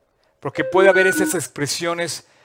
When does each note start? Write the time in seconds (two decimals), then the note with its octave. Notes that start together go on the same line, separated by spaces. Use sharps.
0.55 C5
0.73 F4
0.91 F#6
1.14 D#4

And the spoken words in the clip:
porque puede haber esas expresiones